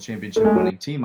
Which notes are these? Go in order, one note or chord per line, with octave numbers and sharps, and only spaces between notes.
A3
G#3
F#3